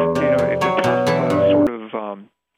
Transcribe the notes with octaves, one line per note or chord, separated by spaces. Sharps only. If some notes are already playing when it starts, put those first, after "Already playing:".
Already playing: E2
C3 D5
F2
F#3 C#5
B2
E3 A4
G2